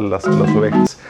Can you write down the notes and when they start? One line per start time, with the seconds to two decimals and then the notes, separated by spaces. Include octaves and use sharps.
0.24 D#3 G#3 F#4
0.44 A3 D#4
0.72 G3 B3 D#4 F#4 A5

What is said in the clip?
las, a las ovejas.